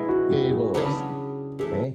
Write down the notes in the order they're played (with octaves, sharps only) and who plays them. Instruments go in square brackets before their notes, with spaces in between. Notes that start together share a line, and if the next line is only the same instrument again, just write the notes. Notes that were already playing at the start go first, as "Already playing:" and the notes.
Already playing: [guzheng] B2 G#3 B3 [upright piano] E4
[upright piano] F#4
G4
G#4
[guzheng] C#3 F#3 B3 D4
[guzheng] C3 E3 A3 [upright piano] G#4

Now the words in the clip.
Y tengo dos. ¿Eh?